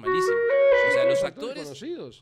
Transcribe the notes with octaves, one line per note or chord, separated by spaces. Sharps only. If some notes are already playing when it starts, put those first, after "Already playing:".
F#4
A#4
C#5
B4
C#5